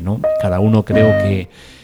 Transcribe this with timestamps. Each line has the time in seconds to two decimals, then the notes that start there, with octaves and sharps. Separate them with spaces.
0.24 D#5
0.92 G1 D#5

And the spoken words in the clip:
¿no? Cada uno creo que